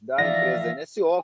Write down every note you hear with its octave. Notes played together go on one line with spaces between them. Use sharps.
E3 F3 D#4 D5 E5 F5 A#6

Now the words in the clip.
da empresa NSO.